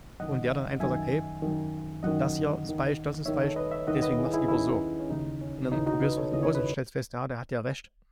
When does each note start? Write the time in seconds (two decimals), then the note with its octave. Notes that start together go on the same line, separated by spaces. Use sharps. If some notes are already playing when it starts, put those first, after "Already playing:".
0.20 F#2 D#3 D#5 F#5
0.80 F#2 D#3 E5 G#5
1.43 F#2 D#3
2.03 F#2 D#3 D#5 F#5
2.65 D#2 D#3
3.25 D#2 D#3 C#5 E5
3.41 A4 C#5
3.56 B4 D#5
3.71 C#5 E5
3.87 D#2 D#3 D#5 F#5
4.02 B4 D#5
4.19 E4 G#4
4.34 E4 G#4
4.48 D#2 D#3 C#4 E4
4.99 C#4
5.10 D#2 C#3 E3 D#4
5.41 C#4
5.72 D#2 C#3 E3 D#4
5.86 D#4 F#4
6.02 B4 D#5
6.17 A4 C#5
6.32 D#2 C#3 E3 D#5
6.43 C#5
6.55 B4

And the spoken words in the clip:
und der dann einfach sagt, hey, das hier ist falsch, das ist falsch, deswegen mach's lieber so. Und dann mhm. probierst du das aus und stellst fest, ja, der hat ja recht.